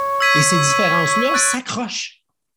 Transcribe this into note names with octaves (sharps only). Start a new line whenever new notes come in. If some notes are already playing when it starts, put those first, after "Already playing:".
Already playing: C#5
E6 G#6 B6 D#7
F#6 A6 D7